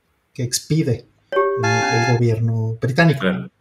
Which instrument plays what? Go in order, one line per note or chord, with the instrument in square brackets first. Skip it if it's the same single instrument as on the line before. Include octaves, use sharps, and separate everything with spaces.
[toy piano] G4 C#5
[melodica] F5 G#5 A5
[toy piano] C#4